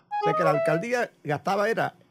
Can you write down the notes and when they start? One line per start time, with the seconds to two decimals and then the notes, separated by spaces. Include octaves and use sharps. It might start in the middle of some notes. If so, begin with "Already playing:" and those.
0.12 G#5
0.22 G#4
0.33 D#5
0.43 C#5
0.54 E5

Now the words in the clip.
O sea que la alcaldía gastaba era